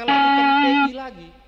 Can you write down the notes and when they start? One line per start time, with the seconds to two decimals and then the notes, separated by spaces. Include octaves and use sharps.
0.08 C#4